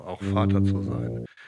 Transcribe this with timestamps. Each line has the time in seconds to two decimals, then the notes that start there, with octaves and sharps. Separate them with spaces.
0.21 G2
0.84 A#1